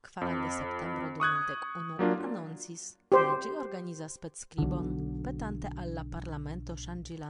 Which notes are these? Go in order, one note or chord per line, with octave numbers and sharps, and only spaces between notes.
F2
C#6 D#6 F#6 G#6
F#3 A#3 D4 F4
G4 C5
B1 D3